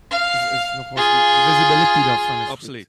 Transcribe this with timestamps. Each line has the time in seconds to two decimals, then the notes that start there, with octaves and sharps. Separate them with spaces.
0.11 F5
0.97 F4 G#4